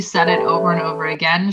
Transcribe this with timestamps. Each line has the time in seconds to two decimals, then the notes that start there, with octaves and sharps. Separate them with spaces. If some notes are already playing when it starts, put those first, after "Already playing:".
0.15 B4
0.26 A3
0.37 G4
0.49 C#4